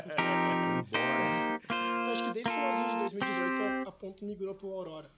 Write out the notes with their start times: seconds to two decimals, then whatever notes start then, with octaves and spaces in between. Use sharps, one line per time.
0.18 F3 C4 D#4 G4 A#4
0.94 A#3 D#4 G4 C5
1.70 A#3 F4 C5
2.46 A#3 F4 A4
3.22 C4 G4 C5